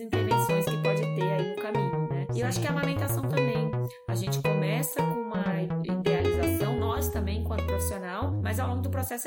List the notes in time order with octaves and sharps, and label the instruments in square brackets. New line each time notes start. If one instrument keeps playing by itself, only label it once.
[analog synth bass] G#2 [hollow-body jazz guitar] F#4
[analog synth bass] B2 [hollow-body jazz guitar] A#4
[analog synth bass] E3 [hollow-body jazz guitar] B4
[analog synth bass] D#3 [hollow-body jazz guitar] C#5
[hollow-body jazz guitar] B4
C#5
A#4
G#4
G#4
[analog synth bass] C#3 [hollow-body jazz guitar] A#4
[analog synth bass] D#3
C#3
B2
A#2
A#2
E3
[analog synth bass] E3 [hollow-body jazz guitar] C#5
[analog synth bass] G#2
A#2
B2
D#3
[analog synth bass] C#3 [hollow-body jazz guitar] B4
[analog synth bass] D#3
B2
A#2
C#3
[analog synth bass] D#3 [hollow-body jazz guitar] B4
[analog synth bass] E3 [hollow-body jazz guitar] A#4
[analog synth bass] F#3
F#3
E3
E3
F#3
[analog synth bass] E3 [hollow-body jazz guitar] G#4
[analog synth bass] F#2
[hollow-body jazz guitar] G#4
[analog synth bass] E2
[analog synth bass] F#2 [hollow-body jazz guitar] E4
[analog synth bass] C#3 [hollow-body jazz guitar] G#4
[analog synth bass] F#2
E2
E2
[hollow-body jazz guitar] C#5
B4
[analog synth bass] F#2
G#2
F#2